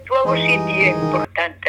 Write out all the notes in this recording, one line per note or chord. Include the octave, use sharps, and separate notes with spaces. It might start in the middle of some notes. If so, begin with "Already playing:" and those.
E3 G#3 D#4 G#4 D#5
G3
D#3
D#3